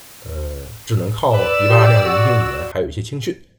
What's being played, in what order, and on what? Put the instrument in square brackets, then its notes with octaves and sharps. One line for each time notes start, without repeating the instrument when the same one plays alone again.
[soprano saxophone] B4 [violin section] D5 E6
[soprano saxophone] G4
F#4